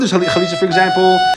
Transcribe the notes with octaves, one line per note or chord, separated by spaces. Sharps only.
E5
F#5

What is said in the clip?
there's chalitza, for example,